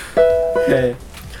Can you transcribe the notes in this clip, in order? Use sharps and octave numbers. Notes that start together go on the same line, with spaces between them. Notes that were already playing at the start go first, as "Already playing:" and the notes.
B4 E5
B4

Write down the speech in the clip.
É.